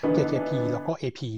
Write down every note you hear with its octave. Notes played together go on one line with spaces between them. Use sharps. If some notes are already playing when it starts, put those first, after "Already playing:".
D3 E3 B3 D4 D#4